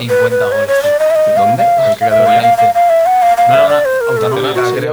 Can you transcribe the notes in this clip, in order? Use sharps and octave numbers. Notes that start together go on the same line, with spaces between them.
B4
B4
C#5
C#5
D5
D#5
E5
D#5
F5
F5
E5
F5
E5
F5
F5
F5
F5
E5
F#5
F5
F5
E5
D5
C5
A#4
A4
G4
F#4